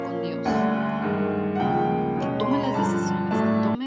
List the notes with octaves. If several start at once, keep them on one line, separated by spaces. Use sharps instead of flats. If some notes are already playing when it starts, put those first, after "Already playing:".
Already playing: A#2 F3 A#3 C#4 F5
D2 D3 G3 F#5
G2 D#3 G#3
F#5
D#2 C#3 F3 G#3 G5
B2 G#3 C#4
C6
B5
A#5
G2 D3 F3 A5
A2 F#3 A3 D4 A5